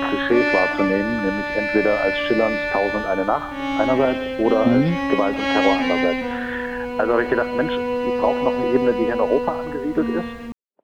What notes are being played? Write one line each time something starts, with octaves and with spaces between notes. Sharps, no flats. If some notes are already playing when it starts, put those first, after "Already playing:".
Already playing: C#4
D4
D4
C#4
C4
C4
C#4
C#4
C4
B3
A#3